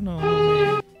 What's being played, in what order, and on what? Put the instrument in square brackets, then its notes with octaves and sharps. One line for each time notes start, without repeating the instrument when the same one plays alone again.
[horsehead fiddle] G#4